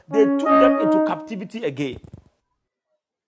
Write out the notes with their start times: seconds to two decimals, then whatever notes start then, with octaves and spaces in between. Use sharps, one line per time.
0.12 C#4
0.45 C#4 D#5
0.78 D#4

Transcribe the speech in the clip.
they took them into captivity again.